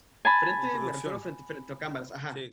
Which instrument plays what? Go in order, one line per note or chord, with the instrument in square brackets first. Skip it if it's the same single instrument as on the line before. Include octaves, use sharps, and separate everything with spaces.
[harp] G#5 A5 B5